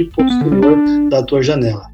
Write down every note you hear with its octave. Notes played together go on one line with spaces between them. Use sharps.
C4
B3
D3
G3
D4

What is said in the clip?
e posterior da tua janela.